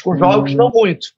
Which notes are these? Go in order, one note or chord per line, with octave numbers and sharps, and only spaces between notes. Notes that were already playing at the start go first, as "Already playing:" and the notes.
C#3 C#4
C#3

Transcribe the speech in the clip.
Com jogos, não muito.